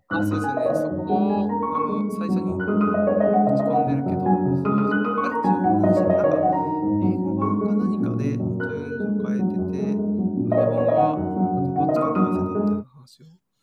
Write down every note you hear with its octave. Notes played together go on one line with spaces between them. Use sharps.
G#2 F#6
A#3 D#6
G#5
A#3
D#5
C#5
D#3 D#5
F#2
G#3 F#5
G#3 G#5
A#3 A#5
C#6
A#3
C#6
G#3
G#3
F#3
F#2
F#6
G#3 D#6
D#6
G#3
D#5
G#3 C#5
D#5
G#3
F#5
C#3 D#5
D#5
A#3
F#5
C#3
F#2
F#3 G#5
C#3
G#3 D#6
D#6
G#3
F#6
A#3 D#6
C#6
A#3
A#5
F#3 G#5
G#2 F#5
F#3 D#5
C#5
F#2
D#5
D#3 C#5
D#5
F#2 F#5
A#5
D#3
G#2
F#3
G#2
G#3 C#6
G#3
F#3
A#2
C#3
F#2
A#3 F#6
A#3
G#3
G#3
F#3
F#2
G#3
G#3
F#3
A#2
D#5
A#3 C#5
A#3 C#5
D#5
D#3 F#5
F#2
F#3
C#3
D#3 F#5
D#5
A#3 D#6
C#6
F#3 D#6
F#2
G#3